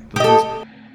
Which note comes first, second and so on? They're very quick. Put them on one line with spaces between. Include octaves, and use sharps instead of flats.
G4 D#5 A4